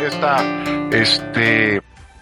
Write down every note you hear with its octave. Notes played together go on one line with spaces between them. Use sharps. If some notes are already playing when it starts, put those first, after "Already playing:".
Already playing: A2 D3 G4 A4
F3
D3 G4
D3
A2
A2
D3